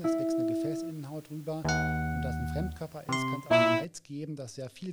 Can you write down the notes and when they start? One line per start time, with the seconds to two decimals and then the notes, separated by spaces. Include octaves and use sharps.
0.04 E4
1.65 D#2 F#5
3.09 C3 C6
3.51 A#2 E4